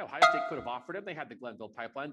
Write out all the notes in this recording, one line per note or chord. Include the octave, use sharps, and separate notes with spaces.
E5 F5 D#6 F6